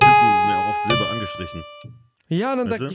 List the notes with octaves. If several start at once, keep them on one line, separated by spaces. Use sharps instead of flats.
G#4
D5